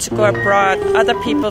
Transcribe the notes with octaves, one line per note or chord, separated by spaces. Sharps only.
A#2
A#6
G#4
G4
B5
D4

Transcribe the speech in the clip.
to go abroad. Other people